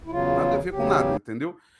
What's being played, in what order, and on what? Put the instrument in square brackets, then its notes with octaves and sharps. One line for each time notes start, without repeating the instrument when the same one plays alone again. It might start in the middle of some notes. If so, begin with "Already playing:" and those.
[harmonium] E4
E2 C#3 F#3 F4
E2 C#3 F#3 G4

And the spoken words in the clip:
Nada a ver com nada, entendeu?